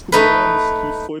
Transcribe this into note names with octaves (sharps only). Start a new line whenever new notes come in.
A3 D#4 B4